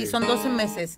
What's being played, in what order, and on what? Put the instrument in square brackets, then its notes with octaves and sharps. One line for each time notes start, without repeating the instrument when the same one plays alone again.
[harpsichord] D3 D#4 A5 [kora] G#3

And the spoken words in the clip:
Sí, son 12 meses.